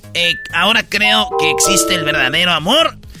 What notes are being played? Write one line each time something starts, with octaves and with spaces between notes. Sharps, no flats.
A6
F#5 B5
G4 A#4 G5 B5 C6
E4 F4 A4 D5 D#5 E6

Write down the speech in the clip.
Eh, ahora creo que existe el verdadero amor